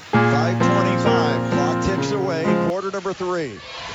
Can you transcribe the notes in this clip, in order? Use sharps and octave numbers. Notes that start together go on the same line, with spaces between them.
A#2 G#4
F3 C4
A#2 A#4
F3 C4
C#3
F3 G#3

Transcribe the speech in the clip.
525. Clock ticks away. Quarter number three.